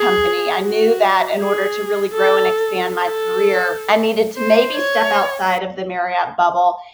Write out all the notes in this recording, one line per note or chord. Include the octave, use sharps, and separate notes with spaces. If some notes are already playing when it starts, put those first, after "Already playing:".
Already playing: G#4
F#4
G#4
A4
A4
C5
C#5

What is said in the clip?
company. I knew that in order to really grow and expand my career, I needed to maybe step outside of the Marriott bubble,